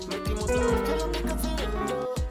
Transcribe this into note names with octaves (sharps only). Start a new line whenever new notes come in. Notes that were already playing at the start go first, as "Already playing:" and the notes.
Already playing: F#3
D4
F#3
B3 B4
A#4
G3
A4
D3 A#4
F3
C#2
C#2
A3 G#4
F#4
C#3 G4